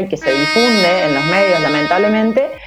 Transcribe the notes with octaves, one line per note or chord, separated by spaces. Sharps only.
D#4
D#4